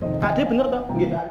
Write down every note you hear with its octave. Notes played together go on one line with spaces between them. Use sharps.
F2 C3 D#3 C5 D#5
D#5 G5
F5 G#5
C2 C3 D#3 A#3 F4 G5 A#5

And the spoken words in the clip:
Ah dia bener toh? Nggih